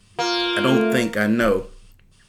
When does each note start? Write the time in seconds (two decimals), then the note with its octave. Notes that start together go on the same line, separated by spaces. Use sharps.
0.19 A#3 F4
0.66 A3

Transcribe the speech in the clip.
I don't think I know.